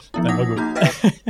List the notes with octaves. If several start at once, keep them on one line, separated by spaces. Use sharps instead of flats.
F3 B3 E4
D#4 F#5 D#6 A#6
A#3 D#4 F#4 A#5 G6
B4 D#5 E5 G5 F6 B6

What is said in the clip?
Den var god.